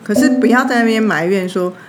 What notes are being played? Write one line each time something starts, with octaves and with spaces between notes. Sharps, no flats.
B3 C4 D5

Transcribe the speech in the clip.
可是不要在那边埋怨说，